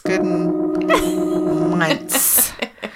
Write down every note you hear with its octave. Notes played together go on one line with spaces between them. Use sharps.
F3 F#3 D#4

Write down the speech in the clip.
good in months.